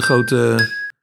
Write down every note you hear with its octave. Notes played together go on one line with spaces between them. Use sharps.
G6
G#6